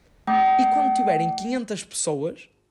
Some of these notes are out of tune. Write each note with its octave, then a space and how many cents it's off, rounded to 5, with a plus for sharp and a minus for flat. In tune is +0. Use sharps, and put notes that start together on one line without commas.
A3 -5 F#5 +45 D6 +0